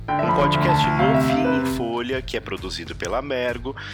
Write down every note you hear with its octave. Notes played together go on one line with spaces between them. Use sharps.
D3 G5
E5
F3
B5
D3
D2
D2 A5
D2
C3 F5
C3 E5
C3 F5
C3 B4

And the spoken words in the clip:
Um podcast novinho em folha que é produzido pela Mergo